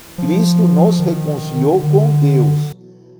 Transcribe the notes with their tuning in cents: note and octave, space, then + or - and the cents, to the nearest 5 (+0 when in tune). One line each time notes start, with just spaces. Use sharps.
F3 -5
D#3 -15
D3 +5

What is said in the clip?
Cristo nos reconciliou com Deus